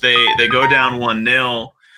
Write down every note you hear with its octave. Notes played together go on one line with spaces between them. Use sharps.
D#6
A5
G6
D#6
A#5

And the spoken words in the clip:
they they go down one 0